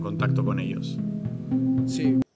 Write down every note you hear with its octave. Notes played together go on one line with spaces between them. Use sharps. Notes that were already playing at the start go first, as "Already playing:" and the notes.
Already playing: E3
C3
A3
C3
G#3
B2
C4
B2
C4